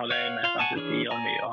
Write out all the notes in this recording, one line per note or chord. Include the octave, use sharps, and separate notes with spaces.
C#5 F5 F#5
F4 F5 C6
F#5 G#5 A5 C#6
E3 D4 G#4 C#5 F6
D5 G#5 A#5